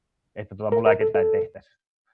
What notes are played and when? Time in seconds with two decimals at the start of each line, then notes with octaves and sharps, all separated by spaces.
0.72 A#4
0.86 A#4
1.01 A4
1.15 A4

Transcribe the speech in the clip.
että tota mun lääkettä ei tehtäisi.